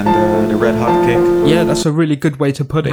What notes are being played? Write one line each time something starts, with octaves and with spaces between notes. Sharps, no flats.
F3 A5
A3
A3
F3 A5
F3
A3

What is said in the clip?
and the, the red hot kick. Yeah, that's a really good way to put it.